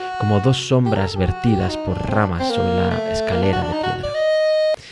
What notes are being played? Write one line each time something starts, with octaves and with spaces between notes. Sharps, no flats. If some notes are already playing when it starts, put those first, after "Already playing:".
Already playing: F#4
G4
A#4
A4
G4
F#4
G4
F#4
D#4
D4
C4
D4
C4
A#3
A3
A#3
D4
F#4
D4
D#4
F#4
D5
D#5